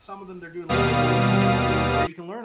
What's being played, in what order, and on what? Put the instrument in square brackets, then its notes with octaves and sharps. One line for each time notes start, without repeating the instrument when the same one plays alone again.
[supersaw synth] D#2 B2 G3 F5 D#6